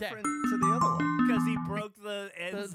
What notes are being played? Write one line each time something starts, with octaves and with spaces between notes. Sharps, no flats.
D4 E6
B3
E3 D6
E3 C6
D4
B3
E3
E3